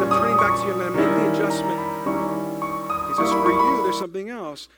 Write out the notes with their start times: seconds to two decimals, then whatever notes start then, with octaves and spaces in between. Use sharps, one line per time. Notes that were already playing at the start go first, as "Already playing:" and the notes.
Already playing: A#2 G3 C#4 C#6
0.11 D#6
0.39 C#6
0.94 D#3 G3 C#4 E4
1.50 A#5
1.78 B5
2.06 D#3 G3 C#4 E4 C#6
2.62 C#6
2.90 D#6
3.18 G3 A#3 E4 C#6
3.31 B5
3.46 C#6
3.59 B5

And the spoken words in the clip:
I'm turning back to you. I'm gonna make the adjustment. He says, For you, there's something else.